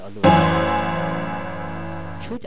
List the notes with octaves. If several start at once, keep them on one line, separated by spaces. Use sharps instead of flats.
A1 F#2 E3 E4 C5 G#5